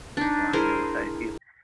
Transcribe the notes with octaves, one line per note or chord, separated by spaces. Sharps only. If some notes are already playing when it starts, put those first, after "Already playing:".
D4 D#4
E4 G#4 A#4 C5